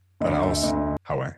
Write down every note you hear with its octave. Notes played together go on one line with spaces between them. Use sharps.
D2 D#5
E5
D2 D#5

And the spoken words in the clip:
raushaue.